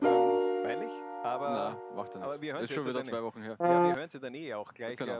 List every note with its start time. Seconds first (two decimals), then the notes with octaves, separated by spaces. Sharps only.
0.02 D4 F#4 A#4 F5
3.61 F3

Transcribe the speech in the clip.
Ähm, peinlich, aber, Na, macht ja aber nichts. wir hören Ist es schon jetzt wieder dann zwei eh. Wochen her. Ja, wir hören sie dann eh auch gleich Genau.